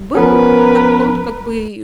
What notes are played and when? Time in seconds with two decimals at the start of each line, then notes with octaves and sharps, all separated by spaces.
0.15 F3 B3 C#4 A#4 B4